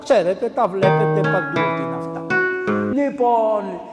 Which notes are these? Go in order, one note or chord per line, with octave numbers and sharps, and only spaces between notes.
D#3
C#4
E3
F#4
G#2